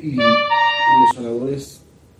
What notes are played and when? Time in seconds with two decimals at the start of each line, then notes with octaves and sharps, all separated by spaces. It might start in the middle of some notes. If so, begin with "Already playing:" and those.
0.19 D5
0.51 A#5